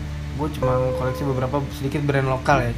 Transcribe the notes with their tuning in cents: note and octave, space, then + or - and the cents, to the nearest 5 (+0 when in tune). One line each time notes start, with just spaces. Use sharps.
C5 -40